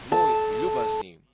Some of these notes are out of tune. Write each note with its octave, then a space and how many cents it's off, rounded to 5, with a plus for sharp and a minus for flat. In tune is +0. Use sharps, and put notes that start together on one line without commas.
A4 -30 A5 +0